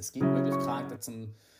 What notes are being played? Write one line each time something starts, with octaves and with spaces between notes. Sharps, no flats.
C#3 F#3 C#4 E4
C#6